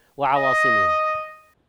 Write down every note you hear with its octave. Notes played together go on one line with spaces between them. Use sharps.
D#5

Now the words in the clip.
وعواصمهم.